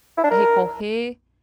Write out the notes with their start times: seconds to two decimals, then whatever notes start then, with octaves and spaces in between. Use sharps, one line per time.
0.17 E4
0.24 D4
0.31 A#4